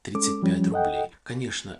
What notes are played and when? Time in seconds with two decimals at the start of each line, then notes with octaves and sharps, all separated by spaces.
0.15 G#3 C#4 A4 D6
0.42 F3 G3 C#4
0.72 A4 D#5 F#5 G5